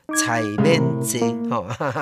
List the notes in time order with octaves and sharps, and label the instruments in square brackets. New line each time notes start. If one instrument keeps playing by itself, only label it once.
[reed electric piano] D#4 D6 G#6
[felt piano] C#3 G3 G#3
[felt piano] A2 [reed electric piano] C3 A#4
[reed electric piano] A#3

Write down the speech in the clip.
菜免济吼，